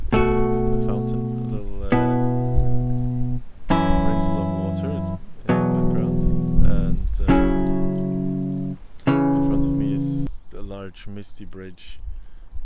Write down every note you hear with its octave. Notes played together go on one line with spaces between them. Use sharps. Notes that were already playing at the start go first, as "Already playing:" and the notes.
B2 A3 F#4
B2 B3 E4
F#2 E3 C#4 E4
E2 B2 F#3 B3
C#3 F#3 C#4 E4
C#3 E3 C#4